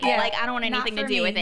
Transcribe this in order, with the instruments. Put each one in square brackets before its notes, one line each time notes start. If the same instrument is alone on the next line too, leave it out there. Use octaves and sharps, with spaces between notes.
[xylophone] D#5 G5 G#5 B5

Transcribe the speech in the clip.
Yeah. Like, I don't want anything to do me, with it.